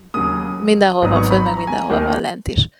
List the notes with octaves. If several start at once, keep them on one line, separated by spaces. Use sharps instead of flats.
D#2 C#3 F#3 D#6
G#1 G#2 F#3 B3 D#4 D#6
C#6
B5
A#5
A#5
G#5
D#2 D#3 A#3 D#4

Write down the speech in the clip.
mindenhol van föld, meg mindenhol van lent is.